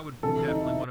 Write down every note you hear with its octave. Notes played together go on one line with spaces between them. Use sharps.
D2 C3 E3 A4
D#4
E4